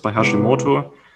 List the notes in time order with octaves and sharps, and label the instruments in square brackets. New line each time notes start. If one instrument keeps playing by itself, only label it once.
[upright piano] C3 E3 G#3 B3 D6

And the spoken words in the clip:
Bei Hashimoto